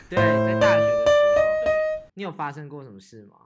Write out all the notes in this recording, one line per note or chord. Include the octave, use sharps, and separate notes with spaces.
A2 C5
D5
D5
D#5
D#5